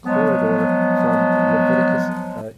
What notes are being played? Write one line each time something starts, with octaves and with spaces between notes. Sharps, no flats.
F3 F#3 G#3 B3